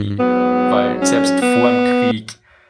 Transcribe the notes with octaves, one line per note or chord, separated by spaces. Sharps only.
G#2 F#3 B3
C#4
B3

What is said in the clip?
Wie, äh, weil selbst vor dem Krieg,